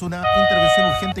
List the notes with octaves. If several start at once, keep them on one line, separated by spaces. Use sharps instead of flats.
D#5 F#5